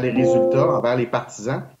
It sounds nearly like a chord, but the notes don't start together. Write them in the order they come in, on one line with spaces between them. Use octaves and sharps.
A#3 C4 F4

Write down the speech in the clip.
les résultats, envers les partisans,